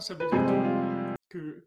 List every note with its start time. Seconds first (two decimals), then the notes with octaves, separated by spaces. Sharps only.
0.20 B4
0.32 F2 C3 G3 G#3 C4 G#4
0.48 G3 G4
0.65 F4